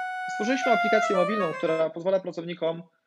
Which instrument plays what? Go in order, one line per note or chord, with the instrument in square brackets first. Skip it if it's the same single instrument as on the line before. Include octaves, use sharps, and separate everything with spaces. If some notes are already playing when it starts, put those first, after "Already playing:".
Already playing: [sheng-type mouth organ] F#5
F5
E5
D5
D#5
C#5
C5
C5